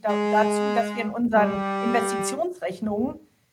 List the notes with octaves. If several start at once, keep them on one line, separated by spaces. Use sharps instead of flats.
G#3
G3